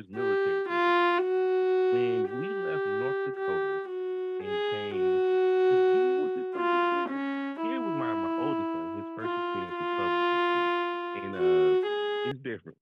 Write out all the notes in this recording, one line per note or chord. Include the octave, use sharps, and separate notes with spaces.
G4
F4
F#4
G4
G4
F#4
G#4
F#4
F4
C#4
E4
F4
F4
F#4
G#4